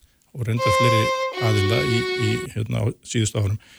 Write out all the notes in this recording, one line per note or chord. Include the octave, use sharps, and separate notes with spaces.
C5
F#4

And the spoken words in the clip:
og reyndar fleiri aðila í, í hérna, síðust árum,